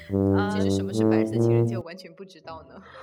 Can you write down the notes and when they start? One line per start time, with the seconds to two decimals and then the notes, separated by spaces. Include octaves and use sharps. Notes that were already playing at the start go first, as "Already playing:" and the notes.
0.11 G2
0.51 G2
0.92 A2
1.33 A#2